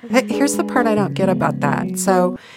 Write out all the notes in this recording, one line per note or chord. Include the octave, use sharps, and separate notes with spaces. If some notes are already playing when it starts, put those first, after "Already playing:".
G#3
D4 G#4 B4
G#3
D4 G#4 B4
C#3
F3 G#3 B3
C#3
F3 G#3 B3
F#3
B3 F#4 C#5